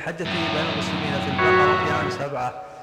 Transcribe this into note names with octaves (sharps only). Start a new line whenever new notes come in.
F#2 A2
F#4 B4 C#5 E5